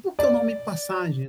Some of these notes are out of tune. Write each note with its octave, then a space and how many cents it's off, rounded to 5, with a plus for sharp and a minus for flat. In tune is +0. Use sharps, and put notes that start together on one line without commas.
D5 -10